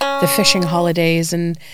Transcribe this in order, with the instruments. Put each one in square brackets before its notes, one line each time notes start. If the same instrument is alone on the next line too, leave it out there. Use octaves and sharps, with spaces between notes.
[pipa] C#4